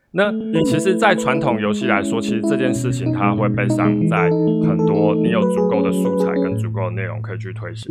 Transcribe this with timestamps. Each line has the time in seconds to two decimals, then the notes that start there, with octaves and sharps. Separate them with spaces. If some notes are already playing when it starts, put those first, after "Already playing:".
0.25 A3
0.40 A3
0.55 B4
0.72 E4
0.87 A3
1.03 A3
1.18 B4
1.35 E4
1.50 G#3
1.66 G#3
1.81 E4
1.97 C#4
2.13 G#3
2.28 G#3
2.44 E4
2.60 C#4
2.76 B2
2.90 B2
3.06 D#4
3.22 G#3
3.38 B2
3.54 B2
3.70 D#4
3.85 G#3
4.01 E3
4.17 A4
4.31 D#4
4.47 A3
4.64 E3
4.79 A4
4.94 D#4
5.10 A3
5.25 F#3
5.42 B4
5.57 G#4
5.73 C#4
5.89 F#3
6.05 B4
6.20 G#4
6.36 C#4
6.51 A2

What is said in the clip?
那其实，在传统游戏来说，其实这件事情它会被上在。很多，你有足够的素材跟足够的内容可以去推行。